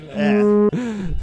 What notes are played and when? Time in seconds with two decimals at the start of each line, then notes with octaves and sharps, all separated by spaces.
0.14 G#3